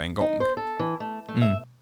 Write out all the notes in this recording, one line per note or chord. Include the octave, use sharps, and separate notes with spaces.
D#4
C5
A4
E3
A3
A3
E5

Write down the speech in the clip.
en gång. Mm.